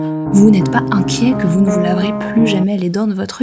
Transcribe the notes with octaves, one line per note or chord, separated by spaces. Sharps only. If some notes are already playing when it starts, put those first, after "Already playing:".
Already playing: D#3
C#2
C3
C#2
G#3
G#3
G#3
D#3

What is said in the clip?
vous n'êtes pas inquiet que vous ne vous laverez plus jamais les dents de votre